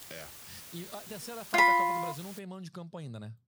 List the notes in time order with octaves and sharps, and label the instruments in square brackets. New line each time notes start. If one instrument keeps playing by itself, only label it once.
[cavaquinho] F4 B5